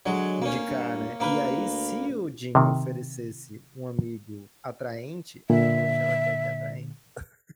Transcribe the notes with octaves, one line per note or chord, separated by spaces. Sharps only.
D3 F#3 G#3
D2 A#3 C#4
G2
D2 A#3 A#4 B4
C3 D#3
A#2 D3 E5